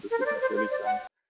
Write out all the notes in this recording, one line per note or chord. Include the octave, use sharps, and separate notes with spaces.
A#4
C5
D5
C5
C5
D5
F#5